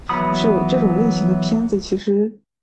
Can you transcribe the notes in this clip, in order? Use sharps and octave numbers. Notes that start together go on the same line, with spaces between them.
E3 F#3 B3 B5 D#6